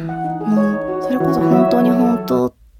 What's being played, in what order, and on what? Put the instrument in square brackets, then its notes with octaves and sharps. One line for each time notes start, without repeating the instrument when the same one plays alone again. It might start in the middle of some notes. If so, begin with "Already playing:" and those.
Already playing: [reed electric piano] E3
[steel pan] F#5
D#4
G#4
C#5
D#4
F#4
C#5
[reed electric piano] E3 [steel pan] F#4
[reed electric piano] E3 [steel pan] F#4
[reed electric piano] F#3 [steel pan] E5
[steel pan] C#5
A4
A4
A4